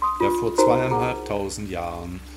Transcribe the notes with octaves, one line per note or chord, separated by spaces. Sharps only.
C6 D#6
F4
D#4 F#4 A#4 C5 A#5
G#4 F#5 A#5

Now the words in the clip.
der vor zweieinhalbtausend Jahren